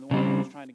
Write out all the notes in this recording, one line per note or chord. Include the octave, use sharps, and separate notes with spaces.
C#3 G3 C4